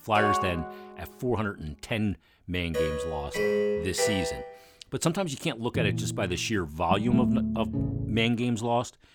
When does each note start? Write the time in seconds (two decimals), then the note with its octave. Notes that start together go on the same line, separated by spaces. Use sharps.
0.15 G#3 F#4 C#5 D#5 F#5
2.74 B4 C#5 D#5
3.34 G#2 D#4 B5 C#6
3.98 G4 B4 E5 A5 A#5
5.75 A#2 E3
6.91 G3
7.09 D1 A3 B3
7.73 E1 A1 E2 C#3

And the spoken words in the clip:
Flyers then at 410 man games lost this season. But sometimes you can't look at it just by the sheer volume of, of man games lost.